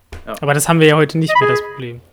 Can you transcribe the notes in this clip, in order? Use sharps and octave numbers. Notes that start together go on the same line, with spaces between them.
D#5
B5
G#4